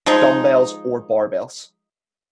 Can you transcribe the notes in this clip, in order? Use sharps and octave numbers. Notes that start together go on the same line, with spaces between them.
F3 G#3 D#4